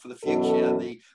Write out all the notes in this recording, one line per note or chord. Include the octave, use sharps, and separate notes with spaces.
F#2 B2 E3 F#4 A4